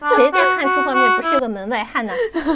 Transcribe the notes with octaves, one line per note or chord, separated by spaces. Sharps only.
D4
F#4
F#4
F#4
E4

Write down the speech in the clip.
谁在看书方面不是个门外汉呢？